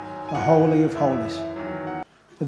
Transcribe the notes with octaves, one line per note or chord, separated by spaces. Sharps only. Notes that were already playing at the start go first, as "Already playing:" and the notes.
Already playing: G#2 D#3 F#3 G#5
G#5
E2 C#3 E3 F#5
F#2 E3 E5
E5
E5
E2 D#3 F#3
F#5